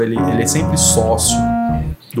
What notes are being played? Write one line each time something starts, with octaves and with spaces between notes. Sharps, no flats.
F#2 D3 C#4
E2 A#2 E3 F#3
A1 A#3
D#1 C#2 D#3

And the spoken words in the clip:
ele, ele é sempre sócio do,